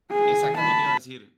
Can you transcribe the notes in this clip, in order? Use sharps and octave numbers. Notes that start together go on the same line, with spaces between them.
G#4
A5 B5